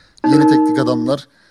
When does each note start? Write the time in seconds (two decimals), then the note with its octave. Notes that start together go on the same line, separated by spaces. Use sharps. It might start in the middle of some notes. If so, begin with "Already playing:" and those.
0.24 D#4
0.33 A#4
0.41 D#4